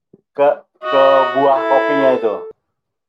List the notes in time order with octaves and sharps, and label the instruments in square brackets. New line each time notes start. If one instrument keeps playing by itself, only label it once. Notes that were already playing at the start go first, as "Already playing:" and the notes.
[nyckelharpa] F#4 [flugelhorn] D#5
[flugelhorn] E4 [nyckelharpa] A4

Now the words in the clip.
ke ke buah kopinya itu?